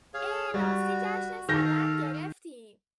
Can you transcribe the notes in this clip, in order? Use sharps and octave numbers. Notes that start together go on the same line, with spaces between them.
G#4 C#5 F5
G3 F#4
D#3 A4 F5 G6 A#6